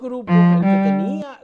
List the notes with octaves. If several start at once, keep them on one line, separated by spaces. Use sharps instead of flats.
F3
G3